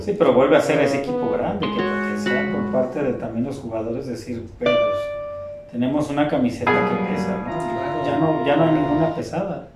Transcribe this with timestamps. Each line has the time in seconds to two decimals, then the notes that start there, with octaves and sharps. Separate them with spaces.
0.26 C3
0.64 C#3
1.06 B3
1.63 G#3 C6
1.78 F#4 C#5
2.26 F#4 B5
4.66 D5
6.67 B2 F#3 G3 A#3 G#4 G#5
7.47 E4 F4 A#5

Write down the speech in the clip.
Sí, pero vuelve a ser ese equipo grande, que, que sea por parte de también los jugadores decir, "Güey, pues tenemos una camiseta que pesa, ¿no? Y Claro. ya no, ya no hay ninguna pesada.